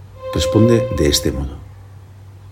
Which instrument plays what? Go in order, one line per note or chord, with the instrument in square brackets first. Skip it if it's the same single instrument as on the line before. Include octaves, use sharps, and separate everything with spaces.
[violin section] C5